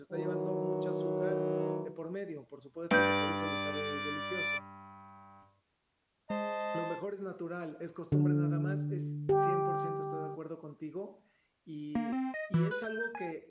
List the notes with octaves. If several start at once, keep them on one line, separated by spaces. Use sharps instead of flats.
D#3 E3 F#3
G2 B4 D5 G6
G#3 C5 D#5 A5
D3
G4
A#3
C4
D#5
E3
B4
G6
G#5